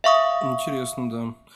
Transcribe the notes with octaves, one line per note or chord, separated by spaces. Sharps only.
E5 F5 C#6 D#6